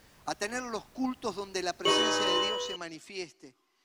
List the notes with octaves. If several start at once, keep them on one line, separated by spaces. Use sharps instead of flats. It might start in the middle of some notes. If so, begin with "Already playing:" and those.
A#2 D#4 G4 B4 F#7